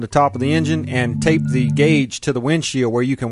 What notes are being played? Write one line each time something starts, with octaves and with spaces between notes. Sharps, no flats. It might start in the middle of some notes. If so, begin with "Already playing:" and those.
G2
B3
B3
D3
A3
D3
D3
A3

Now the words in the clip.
the top of the engine and tape the gauge to the windshield where you can